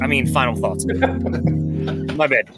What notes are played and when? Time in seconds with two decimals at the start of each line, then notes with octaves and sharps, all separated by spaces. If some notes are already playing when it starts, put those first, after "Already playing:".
Already playing: F2 A#3
0.23 D#3
0.54 G3
0.84 F2
1.14 A#3
1.44 D#3
1.74 G3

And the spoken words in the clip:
I mean, final thoughts. My bad.